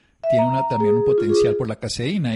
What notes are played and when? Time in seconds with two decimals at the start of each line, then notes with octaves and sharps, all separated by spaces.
0.24 E5
0.39 A#5
0.80 G#4
1.18 F4
1.29 G#4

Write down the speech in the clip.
tienen una, también un potencial por la caseína.